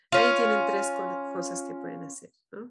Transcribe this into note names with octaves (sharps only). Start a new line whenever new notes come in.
C#4 F4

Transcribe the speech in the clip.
ahí tienen tres cosas que pueden hacer. ¿no?